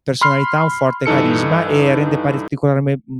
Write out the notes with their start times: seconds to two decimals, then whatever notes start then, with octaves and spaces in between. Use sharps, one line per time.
0.21 B5 C6 F6 C7
1.06 G2 E3 D#4 A4 C#7